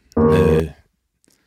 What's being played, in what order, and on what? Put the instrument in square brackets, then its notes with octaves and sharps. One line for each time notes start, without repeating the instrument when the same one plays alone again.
[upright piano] D#2